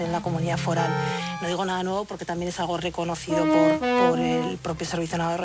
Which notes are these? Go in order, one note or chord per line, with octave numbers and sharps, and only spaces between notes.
G#3 A5
C#3 F3
A4 A#4 G5
G#5 D6
D#4
B3
B3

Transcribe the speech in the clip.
en la comunidad foral. No digo nada nuevo porque también es algo reconocido por, por el propio Servicio Navarro